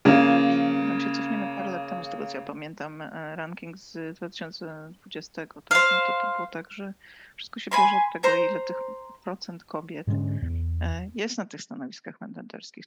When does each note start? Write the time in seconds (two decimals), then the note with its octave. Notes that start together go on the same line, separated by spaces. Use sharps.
0.05 C#3 A#3
5.71 C5 F5
7.71 G#5 B5 C6
8.23 C5 A#5 G6
10.07 G#2 D3 G#3 C#4
10.42 E2